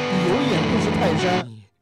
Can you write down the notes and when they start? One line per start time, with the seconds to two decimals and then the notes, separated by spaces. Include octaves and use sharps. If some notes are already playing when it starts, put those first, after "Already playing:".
Already playing: D3 B3 D4 B4
0.52 F#2 E3 A3 D4
1.18 A2 A3 D4 F#4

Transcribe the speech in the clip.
你有眼不识泰山。